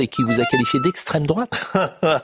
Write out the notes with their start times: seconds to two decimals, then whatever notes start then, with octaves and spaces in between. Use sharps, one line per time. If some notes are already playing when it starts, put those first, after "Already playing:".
0.16 E6
0.28 E5
0.39 F5
0.51 A5
0.63 E6